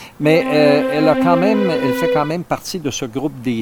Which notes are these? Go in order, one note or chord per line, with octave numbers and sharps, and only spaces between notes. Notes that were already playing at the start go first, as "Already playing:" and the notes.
C4
B4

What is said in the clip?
Mais euh, elle, a quand même, elle fait quand même partie de ce groupe des